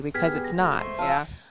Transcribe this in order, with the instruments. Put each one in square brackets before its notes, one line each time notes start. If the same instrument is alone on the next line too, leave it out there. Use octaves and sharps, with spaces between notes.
[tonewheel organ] B3 G4 G#4 [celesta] F6 G#6 B6
[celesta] A#6
[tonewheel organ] A3 F#4
[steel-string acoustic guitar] G#3 A3 [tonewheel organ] C5 E5 C6
[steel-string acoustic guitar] F3 F5 [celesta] A5 E6